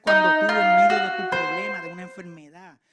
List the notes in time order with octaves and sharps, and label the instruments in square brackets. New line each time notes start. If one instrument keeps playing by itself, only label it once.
[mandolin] D#4
F4
F#4
C5